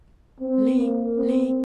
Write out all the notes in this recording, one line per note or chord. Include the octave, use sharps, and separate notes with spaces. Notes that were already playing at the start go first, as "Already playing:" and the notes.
C4
A#3
C4